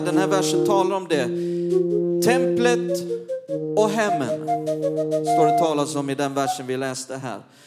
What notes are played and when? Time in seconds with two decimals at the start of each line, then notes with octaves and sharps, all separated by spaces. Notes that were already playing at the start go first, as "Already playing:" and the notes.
Already playing: D#3
0.12 D#4
0.52 F4
1.11 F3
1.71 F#4
1.91 G#4
2.30 C5
2.89 C#5
3.09 A#4
3.29 C5
3.49 D#3 C#5
4.08 D#3 F5
4.28 D#5
4.48 F5
4.67 D#5
4.83 C#5
4.97 D#5
5.12 D#5
5.27 F5
6.46 F#5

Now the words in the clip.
Den här versen talar om det. Templet och hemmen. Står det talas om i den versen vi läste här.